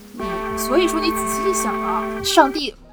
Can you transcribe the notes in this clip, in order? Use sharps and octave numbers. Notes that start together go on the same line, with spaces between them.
A3 G4 C#6